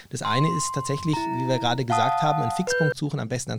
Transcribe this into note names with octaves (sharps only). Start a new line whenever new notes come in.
C6
E4 A#5
F5 F#5 A5 D#6
B4 G6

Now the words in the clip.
Das eine ist tatsächlich, wie wir gerade gesagt haben, einen Fixpunkt suchen, am besten an